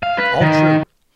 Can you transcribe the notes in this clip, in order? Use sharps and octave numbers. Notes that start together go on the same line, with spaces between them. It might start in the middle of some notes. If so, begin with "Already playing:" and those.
F5
B4
D#3